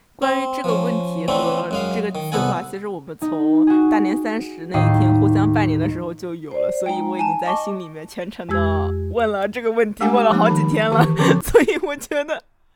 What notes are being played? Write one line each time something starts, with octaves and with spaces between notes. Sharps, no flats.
C4
F3 C#4
D3 E3 A3 C4 C#4
F#2 G#3 F5
D#3
C2 B3 A4 F#5 G#5
D#4
F#4 G#4
D#2 A2 D#5 C7
C5 D5
G#3 D#4 G5 A#5
G#5 A5
D#5 A5 C#6 D6 G7
F2 G#3 G4 E6 G#6
G#3 A3 D4 G4 F#5 G#5
G4
F3 G#3 A#3 D#4
D#3 B5
D#3 E3 G4 C#6
D3 F3 C4 C#4 C6 C#6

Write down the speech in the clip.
关于这个问题和这个计划，其实我们从大年三十那一天互相拜年的时候就有了，所以我已经在心里面虔诚的问了这个问题，问了好几天了。所以我觉得，